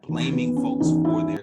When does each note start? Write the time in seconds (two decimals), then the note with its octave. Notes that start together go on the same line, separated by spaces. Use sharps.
0.09 E2 D#3
0.33 B3
0.56 C#4
0.80 E2 D#3 D#4
1.05 E4